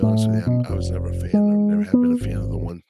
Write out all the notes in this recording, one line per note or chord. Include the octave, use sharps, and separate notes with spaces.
A2
B2
F1
G#3
B3
G#1